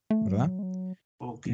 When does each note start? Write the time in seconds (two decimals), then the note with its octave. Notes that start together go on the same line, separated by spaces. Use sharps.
0.10 A3
0.28 F#3
0.59 G#3
0.63 F#3